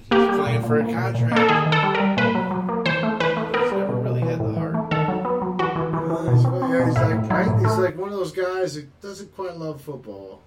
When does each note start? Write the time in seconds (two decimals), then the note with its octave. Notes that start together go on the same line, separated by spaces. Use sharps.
0.11 A#3 G4
0.29 G3
0.47 A#2
0.63 A#2
0.81 A#2
0.97 A#2
1.15 A#2
1.32 A#3 A4
1.49 D#3 G#4
1.66 D#3
1.72 A4
1.83 G3
1.95 A#4
2.00 G3
2.17 A#2 B4
2.35 F#3
2.51 F#3
2.69 A#3
2.86 E3 C5
3.03 A3
3.20 E3 B4
3.37 A3
3.54 B3 A#4
3.72 G3
3.89 B2
4.06 B2
4.22 E3
4.40 A2
4.56 E3
4.74 A3
4.91 D#3 A4
5.08 F#3
5.25 B3
5.42 F#3
5.59 E3 F#4
5.76 E3
5.93 E3
6.10 E3
6.28 B2
6.45 C4
6.62 C4
6.80 B2
6.96 A2 E4
7.13 A2
7.30 F#3 E4
7.48 A2
7.65 A3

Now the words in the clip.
He's playing for a contract, but he's never really had the heart. Uh, he's, well, yeah, he's like right. He's like one of those guys that doesn't quite love football.